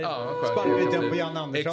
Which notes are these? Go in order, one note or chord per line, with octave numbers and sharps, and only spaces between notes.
B4
D4 F#4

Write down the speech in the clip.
Ja, en skön Sparka grej att lite på. Janne Andersson.